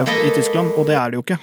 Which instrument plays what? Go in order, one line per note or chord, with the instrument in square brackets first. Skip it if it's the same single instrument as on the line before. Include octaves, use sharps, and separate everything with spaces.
[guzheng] G#3 A#3 A4 B4 D#5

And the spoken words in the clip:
løp i Tyskland, og det er det jo ikke.